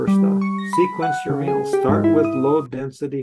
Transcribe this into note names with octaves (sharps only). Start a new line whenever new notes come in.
G3
C#6
A#6
B5
F#5
C#3
G#4
G4
G#2
E4
D#6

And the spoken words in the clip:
or stuff. Sequence your meals. Start with low density